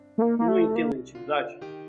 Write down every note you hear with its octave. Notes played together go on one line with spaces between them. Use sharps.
A3
A#3
A#3
A3
A#3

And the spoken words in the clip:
e não entendo a intimidade,